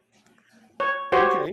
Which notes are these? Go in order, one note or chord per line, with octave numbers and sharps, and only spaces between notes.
C#5
F#4 G4 C5 C#5